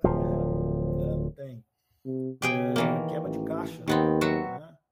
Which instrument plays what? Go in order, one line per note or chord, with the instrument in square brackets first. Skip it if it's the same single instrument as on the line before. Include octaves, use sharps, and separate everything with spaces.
[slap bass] D1 F3
[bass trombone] C3
[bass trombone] B2 [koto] G4 G#4 G5
[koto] D#3 E3 A#3
[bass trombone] A1
[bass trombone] D#2 [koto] D#3 B3 C4
[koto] F#3 F#4 E5